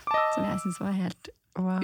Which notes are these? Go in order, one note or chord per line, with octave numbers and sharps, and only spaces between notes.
D#5 A5 D6 E6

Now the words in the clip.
Som jeg syns var helt wow.